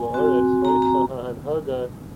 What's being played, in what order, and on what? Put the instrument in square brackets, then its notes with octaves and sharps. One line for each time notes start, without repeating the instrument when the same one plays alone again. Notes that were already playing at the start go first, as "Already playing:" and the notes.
Already playing: [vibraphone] G#5
C4 F#4
A#5
A#5